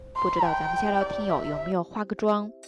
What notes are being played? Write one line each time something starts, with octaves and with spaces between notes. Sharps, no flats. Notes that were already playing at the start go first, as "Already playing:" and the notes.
C6
G5
D5
E5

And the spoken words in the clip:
不知道咱们下聊听友有没有化个妆、